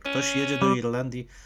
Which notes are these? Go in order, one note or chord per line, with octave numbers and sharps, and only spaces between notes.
C#4
G3